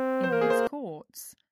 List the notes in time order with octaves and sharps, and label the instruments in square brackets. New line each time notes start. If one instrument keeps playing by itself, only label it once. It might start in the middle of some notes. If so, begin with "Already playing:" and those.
Already playing: [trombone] C4
[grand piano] C5
[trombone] A#3 [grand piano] A#4
[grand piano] G#4
C5